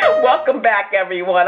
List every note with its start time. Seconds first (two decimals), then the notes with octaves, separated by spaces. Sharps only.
0.02 D#5